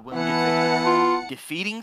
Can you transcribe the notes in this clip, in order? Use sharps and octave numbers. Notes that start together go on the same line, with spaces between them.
E3 B3 F#5 A5 C#7
F4